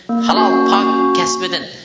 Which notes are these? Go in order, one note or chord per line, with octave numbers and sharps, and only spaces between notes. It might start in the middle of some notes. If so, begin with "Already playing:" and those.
A#3
C#4 F#4
A#3
C#4 F#4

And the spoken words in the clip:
halol pok kasbidan